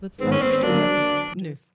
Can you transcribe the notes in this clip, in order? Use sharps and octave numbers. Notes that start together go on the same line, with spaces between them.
G#2 D#3 G#3 B3 C4
C#4
C4
C4
D3 F#3 A#3 D4